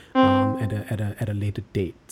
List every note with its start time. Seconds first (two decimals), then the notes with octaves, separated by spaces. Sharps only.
0.16 C4